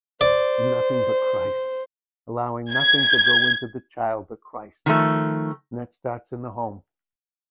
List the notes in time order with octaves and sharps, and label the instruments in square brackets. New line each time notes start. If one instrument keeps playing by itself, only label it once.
[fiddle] C5 [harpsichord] D5
[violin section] G#6
[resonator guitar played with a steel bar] D#3 F3 A3